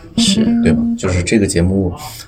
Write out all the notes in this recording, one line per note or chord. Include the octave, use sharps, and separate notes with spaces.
A#3
G3
A3
A#3